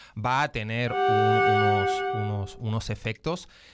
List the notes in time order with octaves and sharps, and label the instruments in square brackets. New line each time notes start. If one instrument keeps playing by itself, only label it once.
[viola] G4 F#5